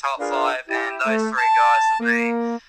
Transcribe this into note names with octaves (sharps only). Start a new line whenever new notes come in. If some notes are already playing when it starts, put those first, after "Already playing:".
D4 F4 G#4 A#4 B4 F5
E4 G4
A3
A5
A#3